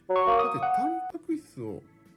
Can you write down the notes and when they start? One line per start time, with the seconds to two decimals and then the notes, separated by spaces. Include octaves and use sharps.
0.10 F#3
0.16 C#6
0.27 A#3
0.39 D#6
0.63 F#5